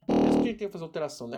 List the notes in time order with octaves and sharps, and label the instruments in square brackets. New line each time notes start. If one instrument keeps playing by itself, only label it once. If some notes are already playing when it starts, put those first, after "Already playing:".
[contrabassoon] D#1